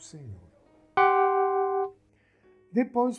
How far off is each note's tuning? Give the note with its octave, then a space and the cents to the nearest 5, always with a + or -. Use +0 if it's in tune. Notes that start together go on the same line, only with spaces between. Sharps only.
G4 +0 F#5 +15 C6 +0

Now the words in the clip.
Senhor. Depois